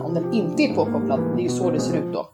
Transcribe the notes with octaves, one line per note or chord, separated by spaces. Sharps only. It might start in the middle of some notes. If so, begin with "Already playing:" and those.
Already playing: C3
F3
G4
D4
A3
G#2
A#3
G3
E3
B2
B2
C4
G#3
F3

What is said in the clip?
Om den inte är påkopplad, det är ju så det ser ut då.